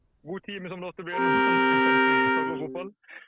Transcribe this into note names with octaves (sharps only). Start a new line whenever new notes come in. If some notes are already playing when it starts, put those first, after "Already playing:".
C4 G4 A#4